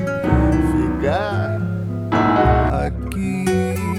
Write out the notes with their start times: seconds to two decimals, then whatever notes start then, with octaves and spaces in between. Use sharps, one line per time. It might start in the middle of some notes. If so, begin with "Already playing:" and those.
0.24 E2 D#3 F#3
2.12 B1 A#2 G#3 E4 G#4
2.36 D#4 F#4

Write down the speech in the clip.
ficar aqui